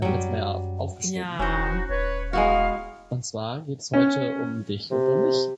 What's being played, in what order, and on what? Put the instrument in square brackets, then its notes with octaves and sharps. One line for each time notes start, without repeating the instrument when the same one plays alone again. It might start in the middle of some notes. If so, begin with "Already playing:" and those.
[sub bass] F#2 [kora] F#3 G3
[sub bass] E1 [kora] C#4 C5 [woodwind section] D#4 E4 F#4
[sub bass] D#1 [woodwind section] B4 C#5
[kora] G#3 B3 F#4 [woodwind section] E4 F5
[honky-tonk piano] C#4
[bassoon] C3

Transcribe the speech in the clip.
haben wir letztes Mal ja aufgeschoben. Ja. Und zwar geht es heute um dich und um mich